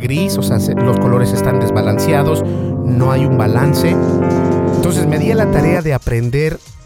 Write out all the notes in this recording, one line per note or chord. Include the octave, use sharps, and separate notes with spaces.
G1
G3
G2
G1
G1
G3
G2
G1
G1
G3
G2
G1
G1
G3
G2
G1
F3
C3
F2
G1
F3
C3
F2
G1
F3
C3
F2
G1
F3
C3
F2
G1
G3
D3
F2
G1
G3
D3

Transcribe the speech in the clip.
gris, o sea, los colores están desbalanceados, no hay un balance. Entonces me di a la tarea de aprender,